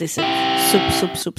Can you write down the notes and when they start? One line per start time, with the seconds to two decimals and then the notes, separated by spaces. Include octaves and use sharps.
0.18 E4 G4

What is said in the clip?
is het. Soep, soep, soep,